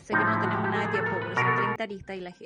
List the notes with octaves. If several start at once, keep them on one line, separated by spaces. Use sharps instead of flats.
A2 F3 D#4
E4
F#4
G4
G4
A4
G#4
A4
A#4
B4
B2 A#4
A4
A#4